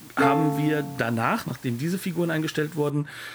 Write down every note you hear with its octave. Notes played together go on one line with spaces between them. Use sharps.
C#4 A4 F5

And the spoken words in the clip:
haben wir danach, nachdem diese Figuren eingestellt wurden,